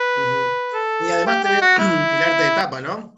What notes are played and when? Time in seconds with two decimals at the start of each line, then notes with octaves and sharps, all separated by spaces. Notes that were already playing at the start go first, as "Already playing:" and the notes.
Already playing: B4
0.74 A4
1.27 G4
1.44 G4
1.62 F#4
1.79 E4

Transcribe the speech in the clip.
Y además tenés el arte de tapa, ¿no?